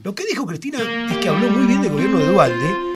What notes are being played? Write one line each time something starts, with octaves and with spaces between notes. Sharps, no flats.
A#3
G4
G3
C4
C5
F4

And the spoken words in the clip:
Lo que dijo Cristina es que habló muy bien del gobierno de Dualde,